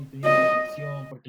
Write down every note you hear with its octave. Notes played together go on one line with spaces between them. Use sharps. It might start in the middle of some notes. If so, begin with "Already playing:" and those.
D#5